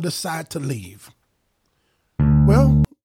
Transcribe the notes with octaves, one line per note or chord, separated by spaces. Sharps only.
D2